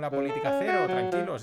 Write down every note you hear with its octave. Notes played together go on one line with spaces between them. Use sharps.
C#3
A4
C#4
F#4
F#3
F3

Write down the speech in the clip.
la política cero, tranquilos,